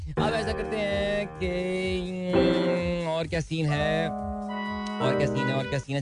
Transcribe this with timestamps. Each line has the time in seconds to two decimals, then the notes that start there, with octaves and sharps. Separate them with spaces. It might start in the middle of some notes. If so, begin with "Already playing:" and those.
0.17 D#2
2.33 B1 E3 G3 C4 G4 E7
3.69 G#3 D5 E5 F#5
4.50 F#4 B5
5.00 B2 D#4 G4 A#4 D5 E6
5.36 B4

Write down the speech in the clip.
अब ऐसा करते हैं कि और क्या सीन है? और क्या सीन है और क्या सीन है?